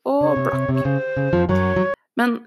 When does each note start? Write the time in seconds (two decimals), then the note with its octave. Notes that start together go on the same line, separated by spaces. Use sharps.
0.20 C#3 C#5
0.37 C3
0.53 C3
0.69 C3 C#5
0.84 C#3 C5
1.17 C#3
1.33 F2 F3
1.49 F#2 F#3 C#5
1.76 F#3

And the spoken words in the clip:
og blakk. Men